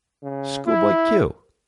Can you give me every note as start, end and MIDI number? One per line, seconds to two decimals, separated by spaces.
0.23 0.61 49
0.66 1.17 64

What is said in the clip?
Schoolboy Q.